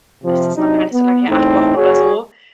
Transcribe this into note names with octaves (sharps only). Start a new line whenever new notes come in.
C3 F3
C3 F#3 D4 D#4
B3
E2 A2 A3 C4 D#4
F#4 G#4 C#5